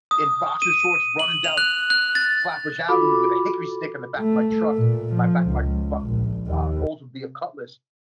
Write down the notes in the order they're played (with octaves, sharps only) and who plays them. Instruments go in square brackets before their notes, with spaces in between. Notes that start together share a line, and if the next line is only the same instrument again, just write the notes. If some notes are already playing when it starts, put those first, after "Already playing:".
[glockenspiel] D#6
D#7
F#7
F7
F#6
F#6
A6
[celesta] F4 F#4 A4 B5 D6
[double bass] A3
A#2
F3
C#2
A#1
D#2